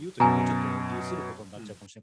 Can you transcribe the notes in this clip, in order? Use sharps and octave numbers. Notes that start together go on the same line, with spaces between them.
F#2 B2 G#5 A#5